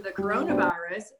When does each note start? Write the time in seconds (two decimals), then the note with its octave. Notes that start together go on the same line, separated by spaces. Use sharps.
0.18 G3
0.49 B3 D4 G4 C5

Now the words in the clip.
the coronavirus